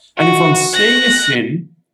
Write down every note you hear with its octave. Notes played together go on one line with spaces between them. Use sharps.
F#4
F#6 A#6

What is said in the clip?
And if I'm seeing a sin